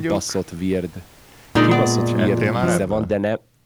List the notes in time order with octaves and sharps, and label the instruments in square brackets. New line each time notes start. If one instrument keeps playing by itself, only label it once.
[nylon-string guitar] A#2 G#3 [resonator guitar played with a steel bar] D3 D#4 D5
[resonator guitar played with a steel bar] B3 D5
[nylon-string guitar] F3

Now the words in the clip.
Kibaszott weird. Kibaszott weird íze van, de nem,